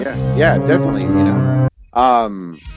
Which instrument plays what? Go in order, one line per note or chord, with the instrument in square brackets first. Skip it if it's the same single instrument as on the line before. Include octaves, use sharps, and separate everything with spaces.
[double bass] C2
C#3
G2
C3